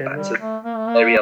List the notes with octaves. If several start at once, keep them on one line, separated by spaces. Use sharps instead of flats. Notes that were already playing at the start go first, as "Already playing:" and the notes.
G3
A3
A#3
A3
A#3